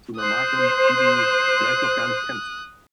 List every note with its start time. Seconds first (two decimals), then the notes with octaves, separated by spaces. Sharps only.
0.17 C5 D#6 F#6